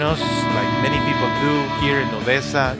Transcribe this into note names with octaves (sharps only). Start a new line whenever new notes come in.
A#2 G3 B3 D#4 E4
E4